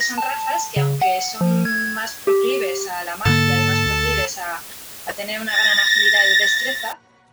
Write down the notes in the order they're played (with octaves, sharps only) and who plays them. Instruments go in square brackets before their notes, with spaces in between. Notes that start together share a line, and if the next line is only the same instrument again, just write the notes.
[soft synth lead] A#6
A5
C#3
F#5
F3
G#6
G4
[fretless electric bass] G#2 D3 A#3 [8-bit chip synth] A4 A5
[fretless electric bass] D2
[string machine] A6 A#6